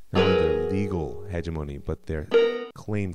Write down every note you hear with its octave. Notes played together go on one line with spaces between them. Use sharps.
F#3 G#4 A#4 B4
B3 A#4